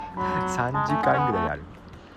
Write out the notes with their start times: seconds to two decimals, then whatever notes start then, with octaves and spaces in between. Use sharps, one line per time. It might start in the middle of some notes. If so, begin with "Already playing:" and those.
Already playing: A5
0.17 F#3 B5
0.31 B5
0.74 G#3 A5
0.88 A3 G#5
1.03 G#3 F#5
1.13 C#4
1.18 B3 G#5
1.32 A3